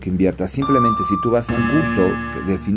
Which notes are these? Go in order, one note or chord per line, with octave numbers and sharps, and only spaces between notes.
D6
A#2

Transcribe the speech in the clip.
que inviertas. Simplemente si tú vas a un curso de fin